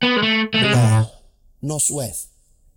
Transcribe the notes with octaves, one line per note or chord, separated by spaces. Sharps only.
B3
G#3
A3
A3
G#3
B2
A2